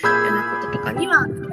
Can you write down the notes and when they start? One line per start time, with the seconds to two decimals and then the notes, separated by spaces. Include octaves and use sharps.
0.03 A#2 G#4 B5 E6 G6 G#6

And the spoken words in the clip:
うなこととかには